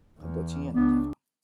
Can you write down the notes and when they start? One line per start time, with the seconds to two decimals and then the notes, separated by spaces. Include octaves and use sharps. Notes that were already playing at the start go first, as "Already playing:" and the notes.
0.19 E2
0.75 C#2 B3 D4